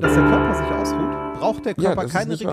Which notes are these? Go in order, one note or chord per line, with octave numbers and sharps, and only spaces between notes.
D2 G3 D4 E4 F6 A6